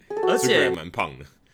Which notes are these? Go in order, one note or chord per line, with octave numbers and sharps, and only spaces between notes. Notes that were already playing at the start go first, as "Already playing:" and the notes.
G#4
A4
F#4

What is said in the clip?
而且蛮胖的。